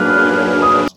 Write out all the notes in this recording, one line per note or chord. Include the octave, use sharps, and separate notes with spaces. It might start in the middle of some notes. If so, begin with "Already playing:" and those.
Already playing: F#3 A#3 D4 G#4 B4 F6 F#6
D#6